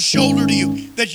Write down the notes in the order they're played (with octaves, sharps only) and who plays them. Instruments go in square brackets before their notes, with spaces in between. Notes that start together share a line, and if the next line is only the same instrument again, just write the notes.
[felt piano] G#1 C#4